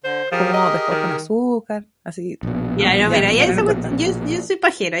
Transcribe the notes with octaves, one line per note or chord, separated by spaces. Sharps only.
D3 C5
F3 G4 G#4 A#4
D#5
D#3
A#1 B2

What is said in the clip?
como después con azúcar, así. Ya, ya, mira, ya, yo, yo soy pajera,